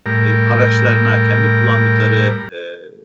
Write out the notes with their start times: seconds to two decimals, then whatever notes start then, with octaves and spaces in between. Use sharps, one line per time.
0.06 A2 G3 A#4